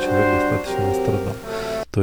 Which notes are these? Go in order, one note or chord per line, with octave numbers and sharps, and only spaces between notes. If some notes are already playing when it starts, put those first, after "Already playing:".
Already playing: G3 D4 F#4 C5
F#3 C4 G4 A#4
C3 F#3 A3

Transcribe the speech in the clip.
человек достаточно страдал. То